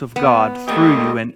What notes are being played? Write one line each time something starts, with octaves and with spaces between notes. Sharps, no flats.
B3
G3 A3 A#3 C4 G4 D#5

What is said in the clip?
of God through you and